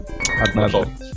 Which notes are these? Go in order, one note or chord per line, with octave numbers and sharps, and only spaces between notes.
C#7
A#6
G6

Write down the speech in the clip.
А Однажды. то.